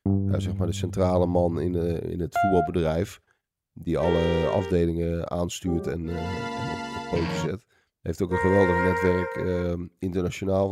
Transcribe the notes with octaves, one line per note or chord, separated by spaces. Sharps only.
G2
F5
G4 A#4
F#3 G#3 G4
C#2 A#3 F5 A5 B5
F2 D#3 A#4 C#5
A#4 C5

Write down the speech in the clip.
ja, zeg maar de centrale man in, eh, in het voetbalbedrijf. Die alle afdelingen aanstuurt en, eh, en op, op poten zet. Heeft ook een geweldig netwerk ehm, internationaal.